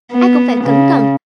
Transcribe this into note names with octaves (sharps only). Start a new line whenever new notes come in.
B3
C#3